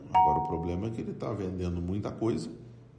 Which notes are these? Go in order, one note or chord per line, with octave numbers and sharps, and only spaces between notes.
F#5 A#5